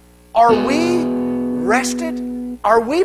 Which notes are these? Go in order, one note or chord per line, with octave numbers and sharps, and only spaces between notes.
B3 F#4 G#4